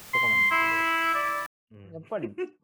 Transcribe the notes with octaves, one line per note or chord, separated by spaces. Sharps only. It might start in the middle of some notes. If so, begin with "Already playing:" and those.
C6
E4
D5